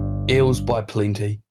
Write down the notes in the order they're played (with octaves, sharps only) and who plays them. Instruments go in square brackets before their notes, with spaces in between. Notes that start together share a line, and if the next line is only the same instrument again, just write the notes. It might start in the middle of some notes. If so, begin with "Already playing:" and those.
Already playing: [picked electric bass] G1 G2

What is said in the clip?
Eels by plenty.